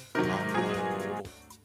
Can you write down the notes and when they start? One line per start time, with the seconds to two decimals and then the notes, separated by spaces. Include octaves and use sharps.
0.15 C3 D#3 F#3 A#4
0.54 A#2 F#3 G#4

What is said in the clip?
あのー